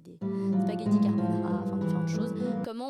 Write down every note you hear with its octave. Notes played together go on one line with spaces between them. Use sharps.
A2 G3
F3 F#3
A2 G#3
F3
G2
E3
G2 A3
B3
E3 A#3